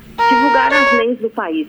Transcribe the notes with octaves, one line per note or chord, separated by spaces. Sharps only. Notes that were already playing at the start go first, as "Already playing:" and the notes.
A#4
C#5